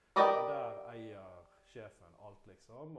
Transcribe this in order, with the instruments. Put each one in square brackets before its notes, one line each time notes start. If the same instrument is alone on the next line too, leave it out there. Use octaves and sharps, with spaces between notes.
[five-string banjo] G4 A#4 D5 D#5 B5